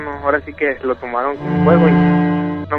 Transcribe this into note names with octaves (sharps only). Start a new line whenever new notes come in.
D3 F3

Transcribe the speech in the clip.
no, ahora sí que lo tomaron como juego y no